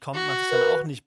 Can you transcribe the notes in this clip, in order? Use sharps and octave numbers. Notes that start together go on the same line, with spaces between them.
F#4
A#4 B4